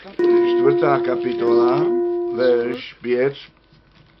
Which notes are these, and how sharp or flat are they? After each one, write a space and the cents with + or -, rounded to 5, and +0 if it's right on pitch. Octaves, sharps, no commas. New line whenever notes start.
F4 +0
F4 +0